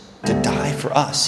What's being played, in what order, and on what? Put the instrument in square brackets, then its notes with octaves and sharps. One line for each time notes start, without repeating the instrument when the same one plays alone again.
[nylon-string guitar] D2 [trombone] G3 [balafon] G#3 B3